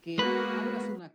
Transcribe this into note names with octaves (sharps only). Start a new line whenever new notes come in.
G#3 A#3 B3 F#4 B4